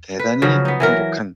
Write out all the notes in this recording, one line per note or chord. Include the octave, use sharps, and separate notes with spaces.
B4
C#3 F3 F#3
B3 D#4
E3 F#3 A#4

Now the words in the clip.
대단히 행복한